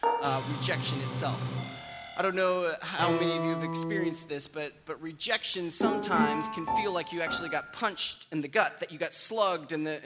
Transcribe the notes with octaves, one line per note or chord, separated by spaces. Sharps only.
A#4
B1 C3
E5 F5
E3 E4
G#3
A3
A5
F6